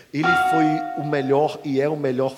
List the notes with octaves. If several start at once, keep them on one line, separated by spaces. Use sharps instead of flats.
F#4 F5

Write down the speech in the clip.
ele foi o melhor e é o melhor